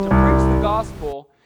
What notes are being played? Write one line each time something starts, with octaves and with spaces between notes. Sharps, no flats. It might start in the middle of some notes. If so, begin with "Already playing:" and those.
Already playing: G3
C2
G3